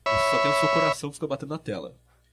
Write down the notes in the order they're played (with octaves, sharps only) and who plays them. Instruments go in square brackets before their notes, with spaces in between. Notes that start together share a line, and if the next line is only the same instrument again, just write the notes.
[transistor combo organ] C#5 E5 B5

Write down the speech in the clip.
Você só tem o seu coração que fica batendo na tela.